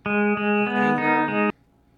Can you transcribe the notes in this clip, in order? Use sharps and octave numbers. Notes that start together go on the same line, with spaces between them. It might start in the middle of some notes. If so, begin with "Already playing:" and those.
G#3
G#3
B3
D#4
G#3